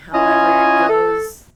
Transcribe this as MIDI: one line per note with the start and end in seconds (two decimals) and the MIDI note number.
0.14 0.88 61
0.14 0.88 64
0.14 0.88 65
0.14 0.88 75
0.14 0.88 80
0.89 1.27 69